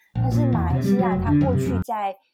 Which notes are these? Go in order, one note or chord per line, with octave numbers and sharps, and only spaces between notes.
A#1
A#2
E2
C3
G3
F#3
F1
D3
F#2
C3
F#2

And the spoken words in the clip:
但是马来西亚它过去在